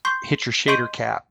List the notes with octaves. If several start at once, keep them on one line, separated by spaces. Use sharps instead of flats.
C6 C#6 G6 C7
D#5 C6 C#6 G6 D7 D#7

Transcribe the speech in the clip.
hit your shader cap.